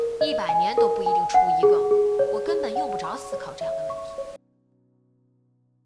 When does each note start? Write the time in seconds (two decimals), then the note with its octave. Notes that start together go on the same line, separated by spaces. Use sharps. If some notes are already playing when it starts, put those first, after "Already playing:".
Already playing: A#4
0.21 D#5
0.49 G#5
0.77 A#4
1.06 G#5
1.34 F#5
1.63 G#4
1.91 G#4
2.19 C#5
2.48 G#4
2.76 F#5
3.04 C#6
3.32 C#5
3.61 E5
3.90 C#6
4.18 C#5